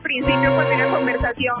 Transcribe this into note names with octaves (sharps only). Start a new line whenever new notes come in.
C3 C4 F4 A#4 C#5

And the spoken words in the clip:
principio pues de una conversación